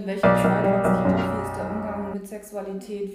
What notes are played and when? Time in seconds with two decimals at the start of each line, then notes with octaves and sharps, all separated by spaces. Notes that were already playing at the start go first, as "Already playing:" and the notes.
0.23 B1 D5
0.44 B1
0.64 G3
0.84 B1
1.05 F#2